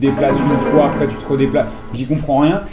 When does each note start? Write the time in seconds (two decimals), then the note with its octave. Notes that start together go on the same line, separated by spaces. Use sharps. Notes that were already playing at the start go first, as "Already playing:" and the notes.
0.07 D2
0.17 C#4 D#4
0.29 C#3 E3 G3 C#4 D#4
0.40 B3
0.50 D2 A#3 C4
0.65 A#3 C4
0.73 C#3 E3 G3
0.95 A2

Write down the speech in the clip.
déplaces une fois, après tu te redéplaces. J'y comprends rien.